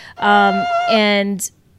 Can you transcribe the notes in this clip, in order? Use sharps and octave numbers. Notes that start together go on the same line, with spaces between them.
F5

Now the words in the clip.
Um, and